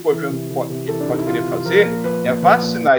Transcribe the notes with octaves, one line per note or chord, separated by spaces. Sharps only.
E3
C3
E3
C3
E3 A4
D4
C3 D#4
E4
E3 F4
C3
F3 A#4
A#2
F3 B4
A#2
F3 B4
A#2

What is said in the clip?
governo pode querer fazer é vacinar